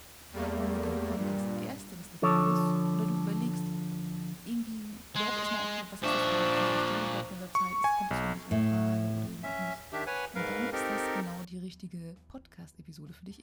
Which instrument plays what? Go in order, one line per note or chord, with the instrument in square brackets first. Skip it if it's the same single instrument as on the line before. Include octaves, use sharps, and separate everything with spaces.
[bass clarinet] E2 [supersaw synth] G3 A3 A#3
[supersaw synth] G2 A#2 [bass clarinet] G3
[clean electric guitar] D3 F3 A4 C#5
[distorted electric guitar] G#3 [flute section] C6
[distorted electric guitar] A#2 E5 [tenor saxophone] F3 [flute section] D4 C#6 D6
[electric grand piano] C#6
G#5
B1
[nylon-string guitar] A2
[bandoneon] C#4 E5
D#3 D4 G4 E5
B4 C#5 F#5 G#5
G#2 A#4 B4 F5
C4 D#4 G4 A4 A#4